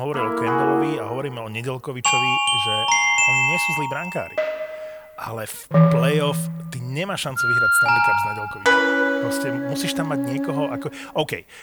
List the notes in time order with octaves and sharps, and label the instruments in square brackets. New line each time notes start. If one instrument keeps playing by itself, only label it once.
[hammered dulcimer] A#3 E4
E4 F#4 G#4
[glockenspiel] G#5 C#6 F7
G7
A#5 C7
E7
[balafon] D#5
D#3 E3
[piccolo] F6
[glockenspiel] G#5 A#5
[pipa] E3 B4 [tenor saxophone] C#4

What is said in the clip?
hovoril o Campbellovi a hovoríme o Nedelkovičovi, že Oni nie sú zlí brankári. Ale v playoff ty nemáš šancu vyhrať Stanley Cup s Nedelkovičom. Proste musíš tam mať niekoho ako... OK,